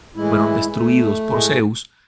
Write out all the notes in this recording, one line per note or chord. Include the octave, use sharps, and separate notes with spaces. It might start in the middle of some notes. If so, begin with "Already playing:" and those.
A2 E3 G#3 E4
A3
A2 G#3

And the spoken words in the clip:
fueron destruidos por Zeus